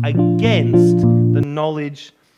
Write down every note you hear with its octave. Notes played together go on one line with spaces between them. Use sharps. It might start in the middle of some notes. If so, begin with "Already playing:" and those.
Already playing: A#2
F3 D4 F4
A#2
F3 D4 F4
A#2